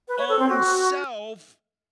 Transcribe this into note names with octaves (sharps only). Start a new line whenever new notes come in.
B4
C#5
A4
C4
F#4